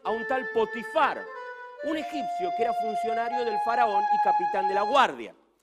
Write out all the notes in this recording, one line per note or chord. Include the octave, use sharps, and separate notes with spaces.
A4
C5
B4
B4
D5
F5
G#5
G#5